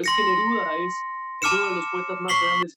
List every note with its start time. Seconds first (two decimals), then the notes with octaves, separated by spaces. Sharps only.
0.04 C6 A#6 C#7
1.42 A5 D6 F6 C#7 E7
2.28 C#6 B6 C7 F#7 G7